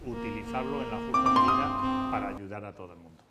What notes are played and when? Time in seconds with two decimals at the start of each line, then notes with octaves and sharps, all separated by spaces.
0.13 A#3
0.46 A#3
1.13 C4 D6
1.26 D6
1.36 C6
1.48 D#6
1.81 C4